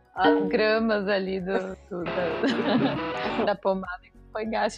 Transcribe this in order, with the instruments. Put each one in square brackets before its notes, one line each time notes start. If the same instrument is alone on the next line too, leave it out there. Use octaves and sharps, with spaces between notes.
[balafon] D4 A#4
[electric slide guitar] F4 G#4 C5 E5
A#3 D4
C#3 F3 C#4 D5
D#4 E4 B4
G4 B4 D#5 F#5
A#3 D4 F#4 G5